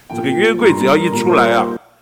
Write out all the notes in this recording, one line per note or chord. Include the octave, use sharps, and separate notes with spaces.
A#2 F3 G5
G2 G3 A#5
C6
A#4 A#5
A#2 G3 A#4 A#5
C5 C6
C5 C6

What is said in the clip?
这个约柜只要一出来啊，